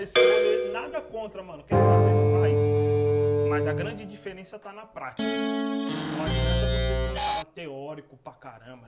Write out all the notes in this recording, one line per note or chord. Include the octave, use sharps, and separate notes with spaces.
F#4 A#4 B4 D#5
E2 G#2 D3 G3 F4 C5
A3 C#4
F2 D#3
A#1 G4 C5
D5 G5 G#5